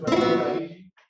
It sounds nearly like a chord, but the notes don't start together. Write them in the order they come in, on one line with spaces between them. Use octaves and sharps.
C4 E4 F#4 B3